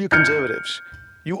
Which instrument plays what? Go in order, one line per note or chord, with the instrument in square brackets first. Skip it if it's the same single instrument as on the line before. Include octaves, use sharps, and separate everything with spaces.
[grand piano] F6 G6 G#6 C#7